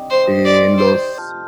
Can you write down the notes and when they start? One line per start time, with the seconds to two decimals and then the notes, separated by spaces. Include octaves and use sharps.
0.11 C5
0.45 D5
0.78 C5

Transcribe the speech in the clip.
eh, en los